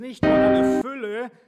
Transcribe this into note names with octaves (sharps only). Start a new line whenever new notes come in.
G3 C4 D#4 D#5